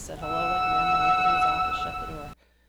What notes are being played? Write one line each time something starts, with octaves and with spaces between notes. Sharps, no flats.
F#5 E6